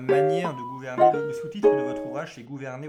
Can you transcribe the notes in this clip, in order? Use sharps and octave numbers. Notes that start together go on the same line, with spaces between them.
G4 C#5 F5
B5
F4 D#5 F#5
A#4
D#4 G#4 C#5